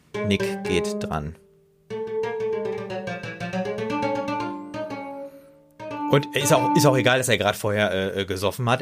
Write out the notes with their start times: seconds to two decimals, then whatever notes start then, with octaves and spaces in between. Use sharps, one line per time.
0.14 G#3
0.40 G3
0.65 G#3
1.90 A3
2.07 A3
2.23 A#3
2.40 A3
2.53 G#3
2.65 G3
2.72 G#3
2.78 G3
2.90 F#3
3.07 F3
3.23 E3
3.40 F3
3.53 F#3
3.65 G#3
3.78 A3
3.90 D4
4.02 C#4
4.15 C#4
4.28 D4
4.40 F4
4.74 D#4
4.90 C#4
5.80 D#4
5.91 D4
6.41 D4
6.49 D#4
6.57 D4